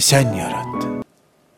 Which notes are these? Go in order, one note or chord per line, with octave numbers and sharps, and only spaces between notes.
D3
E5
F#3 B3 F#5
G#5
A5
B2 B5
B5
G#3 B3 D4 C#6